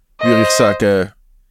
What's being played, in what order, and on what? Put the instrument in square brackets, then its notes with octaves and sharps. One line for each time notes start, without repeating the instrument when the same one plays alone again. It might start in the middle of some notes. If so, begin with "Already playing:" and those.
[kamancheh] C5 D#5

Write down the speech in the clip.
würde ich sagen,